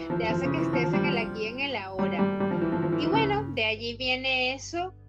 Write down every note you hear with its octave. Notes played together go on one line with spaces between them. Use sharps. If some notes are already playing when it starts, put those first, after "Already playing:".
Already playing: E3
F3
F3
C#3
E3
F3
F3
G3
F3
G3
G3
G3
F3
E3
F3
F3
E3
E3
C#3